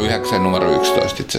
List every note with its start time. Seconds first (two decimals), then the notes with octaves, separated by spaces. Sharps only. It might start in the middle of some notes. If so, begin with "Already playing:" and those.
Already playing: B3 F#4
0.20 B4
0.49 A3 C#4 F#4
0.78 C#5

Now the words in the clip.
9 ja numero 11 itse